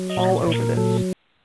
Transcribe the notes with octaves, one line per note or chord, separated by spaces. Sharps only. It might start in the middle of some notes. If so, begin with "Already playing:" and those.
Already playing: F#3
D#5
A#2
C#5
A#2
A#4
F#3 A4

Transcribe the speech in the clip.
all over this.